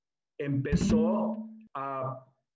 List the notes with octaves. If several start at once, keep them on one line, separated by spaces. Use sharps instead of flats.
F3
G3
A3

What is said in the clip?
empezó a